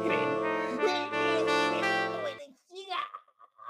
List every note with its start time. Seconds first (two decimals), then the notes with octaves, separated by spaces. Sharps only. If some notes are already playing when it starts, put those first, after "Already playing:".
Already playing: A2 F3 A3
0.09 D4
0.43 D#4
0.77 D4
1.11 A2 F3 A3 D4
1.46 D4
1.80 G4